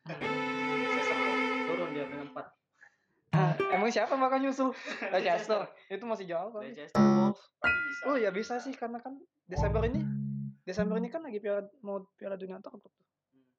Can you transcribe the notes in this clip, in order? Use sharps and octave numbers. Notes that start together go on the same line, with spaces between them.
C4 A4 B4
D#3
G4
F#5
C#2
F6 B6 D#7
B1 G#2 D#3
C#3 G#3
F#3